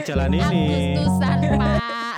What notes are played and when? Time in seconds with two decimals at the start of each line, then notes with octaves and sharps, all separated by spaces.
0.15 D#2 F3
0.29 F#3
0.39 C#3 F3
0.54 F#3
0.61 F2
0.67 F3
0.82 C#3
1.05 F#2 F#3
1.28 C#3
1.50 C#2 G#3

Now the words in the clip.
jalan ini Agustusan Pak